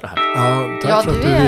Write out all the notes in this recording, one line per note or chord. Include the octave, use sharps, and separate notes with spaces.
D#4 G4 A4 E5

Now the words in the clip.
det här. Ja, tack Ja, för att du du är-